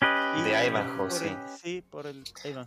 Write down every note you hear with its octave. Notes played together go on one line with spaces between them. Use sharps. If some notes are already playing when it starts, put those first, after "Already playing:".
C#4 G4 B4 D#5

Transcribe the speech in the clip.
De Ivanhoe, sí. el- sí, por el Ivanhoe.